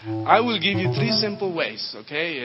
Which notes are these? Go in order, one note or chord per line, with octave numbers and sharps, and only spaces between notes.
A2
A2
B2
C#3
A3